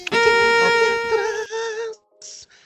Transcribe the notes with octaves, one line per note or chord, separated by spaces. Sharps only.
A#4